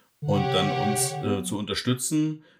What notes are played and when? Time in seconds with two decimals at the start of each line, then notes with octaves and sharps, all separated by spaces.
0.22 D3
0.30 C#3 G4 C#5 F#5
0.44 C#3
0.57 D3
0.71 C#3
0.84 B2
0.97 C#3
1.10 D3
1.24 B3
1.37 F#3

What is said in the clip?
und dann uns äh, zu unterstützen.